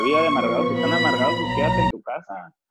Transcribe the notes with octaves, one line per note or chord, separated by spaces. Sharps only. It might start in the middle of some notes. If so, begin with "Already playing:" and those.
Already playing: C#6
A#1 A#2 F3 B3
B5
B1 A#2 F#3 A#5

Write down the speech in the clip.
vida de amargados, si están amargados, pues quédate en tu casa.